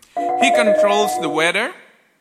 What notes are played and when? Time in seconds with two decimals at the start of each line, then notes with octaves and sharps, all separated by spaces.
0.17 D4 F4 B4 F5
0.29 F#5
0.41 F5
0.54 D#5
0.66 D#4 A#4 D#5
0.78 D#5
0.90 F5
1.03 F#5
1.15 F4 B4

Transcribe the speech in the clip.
He controls the weather.